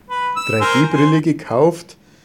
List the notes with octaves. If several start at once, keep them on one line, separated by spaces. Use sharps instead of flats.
B4
E6
A#4 C5 G#5
C5 G#5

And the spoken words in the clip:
3D-Brille gekauft,